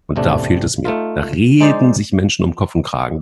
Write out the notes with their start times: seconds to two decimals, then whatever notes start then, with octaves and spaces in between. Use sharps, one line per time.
0.16 A1 E2 C3 A3 D4
0.85 A3 D#4 F4
1.61 G#3 D#4 C5 D5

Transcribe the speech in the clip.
Und da fehlt es mir. Da reden sich Menschen um Kopf und Kragen.